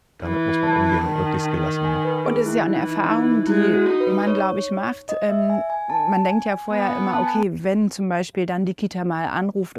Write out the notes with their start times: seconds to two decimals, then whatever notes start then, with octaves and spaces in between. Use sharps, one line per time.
0.23 E3
0.63 A5
1.03 D#3
1.85 G#5
2.05 B4
2.25 G#4
2.46 E4
2.65 E3 D#4
3.06 D#4
3.47 G#3 E4
3.74 F#4
3.86 D#4
4.00 B4
4.27 C#5
5.09 D#5
5.29 E5
5.50 G#5
5.70 G#5
5.90 A5
6.30 G#5
6.70 B3 G#5
7.10 A5
7.24 G#5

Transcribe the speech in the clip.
damit muss man umgehen und möglichst gelassen. Ne? Und es ist ja eine Erfahrung, die man, glaube ich, macht. Ähm, man denkt ja vorher immer, okay, wenn zum Beispiel dann die Kita mal anruft